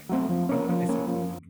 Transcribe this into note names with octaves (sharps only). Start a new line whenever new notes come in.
F#3 A3 C4
F3
A#3 C#4
F3
A#3 C#4
F3